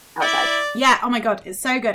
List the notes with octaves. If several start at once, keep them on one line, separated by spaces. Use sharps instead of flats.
E4 D5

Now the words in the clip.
outside. Yeah, oh my god, it's so good.